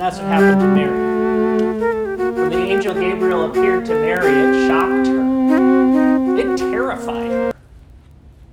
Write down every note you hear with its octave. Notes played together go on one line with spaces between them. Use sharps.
G3
G4
F#4
A3
A#4
A4
G4
A#3 F#4
F#4
F#4
G4
A3 F#4
G4
F#4
F#4
A#3 F#4
A4
C4 G4
C4
D#4
F#4
D#4
F#4
G4
F#4
F#4
A#3
C5